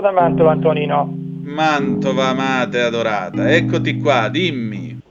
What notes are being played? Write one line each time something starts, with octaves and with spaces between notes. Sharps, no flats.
D3 F3 C4 G4
D#3 G3 B3 D4 G#4
B2 G#3 C4 D#4